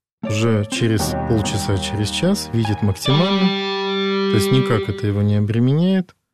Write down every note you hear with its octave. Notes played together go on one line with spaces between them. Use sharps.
A3 C#5 D5
C4 F4
D#2 B2 G3 F#4 C#5
D#2
G#5
G4 D5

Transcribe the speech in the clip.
уже через полчаса, через час видит максимально, то есть никак это его не обременяет,